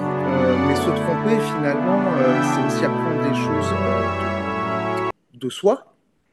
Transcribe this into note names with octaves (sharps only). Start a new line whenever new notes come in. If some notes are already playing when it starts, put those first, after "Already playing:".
Already playing: F#2 C#3 F#3 B3 D4
D5 F#5
D3 A3 E4
C#3 E3 B3 D4
E5 G5
B2 A3 E4
F#2 E3 G3 C#5 E5
A2 F#3 C#4 E4 C#5 E5